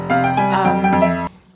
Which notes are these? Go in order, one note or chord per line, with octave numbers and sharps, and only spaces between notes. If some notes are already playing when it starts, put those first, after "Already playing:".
Already playing: F1
C3 F5
G5
G3 G#5
A#5
F2 G5
G5
F2
E5